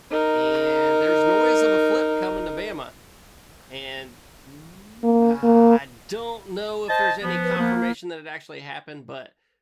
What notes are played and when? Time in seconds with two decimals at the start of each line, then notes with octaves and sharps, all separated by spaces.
0.10 D#4 A#4
5.04 A#3
5.43 A#3
6.88 C5 D#5 A5
7.22 F3 B3
7.43 B4
7.58 A#3